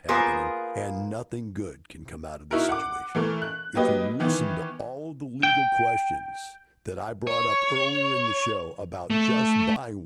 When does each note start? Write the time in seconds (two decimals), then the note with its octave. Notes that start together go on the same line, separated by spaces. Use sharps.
0.09 A#3 B3 F4 G#4 A#4 C5
2.51 D#4 E4 F#4 A#4
2.69 F#5 D6
3.15 E3 A3 A#4
3.42 F#6
3.75 F#3 A#3 G4 B4 D#5
4.20 D#3 E3 B3
5.43 G5
7.27 C#5
9.10 A3